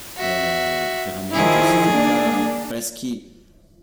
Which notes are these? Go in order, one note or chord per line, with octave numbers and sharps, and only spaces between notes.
F#4 E5
D#3 F3 E4 G#4
A#3 D4